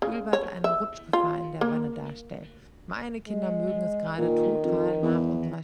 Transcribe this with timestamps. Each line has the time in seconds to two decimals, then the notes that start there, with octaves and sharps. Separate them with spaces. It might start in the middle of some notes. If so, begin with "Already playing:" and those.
0.02 C#3
0.33 C#5
0.64 E5
1.13 F4
1.61 A#3
3.28 G#3
4.18 A#2 D#3
4.64 F2
5.03 E2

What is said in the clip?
Ölbad eine Rutschgefahr in der Wanne darstellt. Meine Kinder mögen es gerade total nach unserer